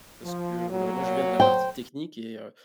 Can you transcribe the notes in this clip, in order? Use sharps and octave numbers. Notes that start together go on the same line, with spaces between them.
F3
A#2 F#3
C5 G5